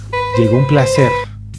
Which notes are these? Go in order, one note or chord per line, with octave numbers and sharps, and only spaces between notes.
B4
C5
B4
C5
B4